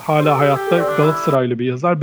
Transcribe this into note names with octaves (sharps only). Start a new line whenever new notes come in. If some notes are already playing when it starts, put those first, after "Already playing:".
C5
G4 A4
G4
G4
A4
C4 D5
D4
E4